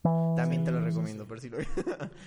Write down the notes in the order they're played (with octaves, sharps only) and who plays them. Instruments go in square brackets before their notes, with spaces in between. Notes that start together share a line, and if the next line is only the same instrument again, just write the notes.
[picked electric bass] E3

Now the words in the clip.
también te lo recomiendo, por si lo...